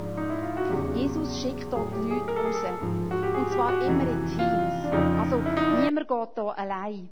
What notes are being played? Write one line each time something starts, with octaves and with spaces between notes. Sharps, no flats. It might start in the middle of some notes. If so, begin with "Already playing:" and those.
Already playing: G#2 F3 D4
D#4
E4
F4
F#4
E2 C#3 F#3 G4
A2 F#3 G#4
G4
G#4
A#4
A4
G#4
A4
G#2 F3
F#4
G4
G#4
G4
F#4
F2 C3 E3
F4
D4
F2 C#3 F3 D#4
E4
D#4
D4